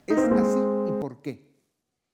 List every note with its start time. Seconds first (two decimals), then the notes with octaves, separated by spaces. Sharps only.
0.10 D#4
0.17 C4
0.24 A#3
0.31 G#3 C4